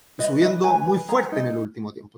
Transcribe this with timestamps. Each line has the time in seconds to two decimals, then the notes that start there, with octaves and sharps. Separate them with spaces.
0.19 B4 D#5
0.41 B4 D#5
0.64 B4 G#5
0.86 B4
1.09 G#4 A#5
1.32 D#4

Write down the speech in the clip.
y subiendo muy fuerte en el último tiempo.